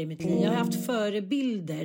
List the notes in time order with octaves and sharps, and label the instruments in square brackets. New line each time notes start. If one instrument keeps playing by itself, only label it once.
[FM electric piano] E3
F#3
D#4
A#3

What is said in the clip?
i mitt liv. Jag har haft förebilder,